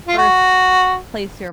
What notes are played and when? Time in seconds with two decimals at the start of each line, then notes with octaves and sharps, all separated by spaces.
0.08 F4
0.18 F#4